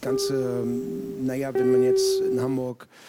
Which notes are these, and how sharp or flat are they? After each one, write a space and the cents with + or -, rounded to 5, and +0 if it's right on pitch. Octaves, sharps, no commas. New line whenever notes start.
G4 +25
G4 -35